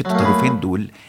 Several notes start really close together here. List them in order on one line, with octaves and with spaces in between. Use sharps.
F#3 A3 A#3 G#4 B4